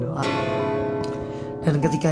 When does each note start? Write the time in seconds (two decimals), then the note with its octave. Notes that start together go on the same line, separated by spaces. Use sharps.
0.22 G#2 C#3 F3 A3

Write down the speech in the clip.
doa. Dan ketika